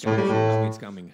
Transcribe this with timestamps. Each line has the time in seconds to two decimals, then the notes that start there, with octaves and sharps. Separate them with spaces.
0.06 A2
0.17 G3
0.29 A2